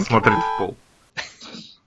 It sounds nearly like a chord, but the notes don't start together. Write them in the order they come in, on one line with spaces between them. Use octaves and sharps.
A4 B5 G#5 G5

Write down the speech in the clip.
смотрит в пол.